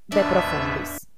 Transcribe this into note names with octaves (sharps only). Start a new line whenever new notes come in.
D#2 G#2 B2 D4 E5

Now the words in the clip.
De Profundis.